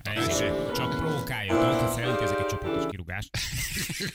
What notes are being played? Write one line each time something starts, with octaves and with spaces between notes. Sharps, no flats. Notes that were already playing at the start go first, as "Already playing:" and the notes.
D3 E3 A3 E4
D#2 A2 C3 E3 D4
E2 A#2 C#4 B4
A#2 B3 C4 D4 E4
D#4 G4 G#4 C5 D5 F5
C#3 E3 D4 E4 G4 A4